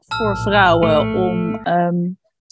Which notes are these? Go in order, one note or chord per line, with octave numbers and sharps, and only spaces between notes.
A#1 A2 A5 E6 F6
A3